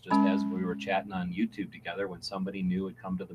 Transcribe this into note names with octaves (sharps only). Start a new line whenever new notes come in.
G#3 C#4 B5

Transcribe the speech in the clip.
Just as we were chatting on YouTube together, when somebody new would come to the